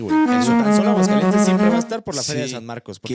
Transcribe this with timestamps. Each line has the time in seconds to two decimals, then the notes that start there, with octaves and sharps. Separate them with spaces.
0.09 D#4
0.27 B3
0.45 A#3
0.64 G#3
0.83 G#3
0.95 F#3
1.07 G#3
1.21 F#3
1.32 G#3
1.46 F#3
1.58 G#3
1.70 A#3